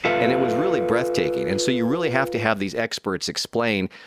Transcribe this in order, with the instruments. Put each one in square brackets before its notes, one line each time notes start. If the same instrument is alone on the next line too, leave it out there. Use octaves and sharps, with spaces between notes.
[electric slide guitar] F4 A4 B4 E5 F5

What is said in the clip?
and it was really breathtaking. And so you really have to have these experts explain